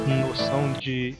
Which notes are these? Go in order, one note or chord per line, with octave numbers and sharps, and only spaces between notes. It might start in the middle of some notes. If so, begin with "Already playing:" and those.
Already playing: A2 E3 A3 E4 A4
E5
A2 E3 A3 E4 D5